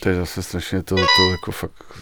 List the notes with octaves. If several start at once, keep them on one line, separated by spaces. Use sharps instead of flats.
B4
C#5
B5